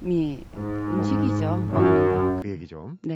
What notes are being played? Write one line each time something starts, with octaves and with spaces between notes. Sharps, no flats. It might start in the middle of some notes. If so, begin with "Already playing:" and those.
G#2
F#2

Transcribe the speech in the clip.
음식이죠. 먹는 거. 네. 먹는 거. 그 얘기 좀 네.